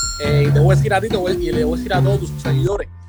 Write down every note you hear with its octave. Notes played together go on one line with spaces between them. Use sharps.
C#2
C#2
A#2
E4
F4
B1
C3
D2
C3